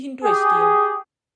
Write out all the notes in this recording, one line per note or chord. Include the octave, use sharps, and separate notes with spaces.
G4 G#4